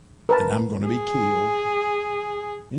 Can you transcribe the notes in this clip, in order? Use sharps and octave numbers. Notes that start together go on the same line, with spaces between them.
A#4 B4 A5
G#4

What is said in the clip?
And I'm going to be killed. You